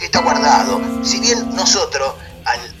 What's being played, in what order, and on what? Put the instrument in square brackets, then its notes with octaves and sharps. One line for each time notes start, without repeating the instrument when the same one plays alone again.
[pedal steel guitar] A#3 C4 E5 B5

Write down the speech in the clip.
que estar guardado. Si bien nosotros al,